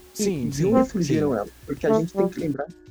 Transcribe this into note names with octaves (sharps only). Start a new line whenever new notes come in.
C4
A3
G3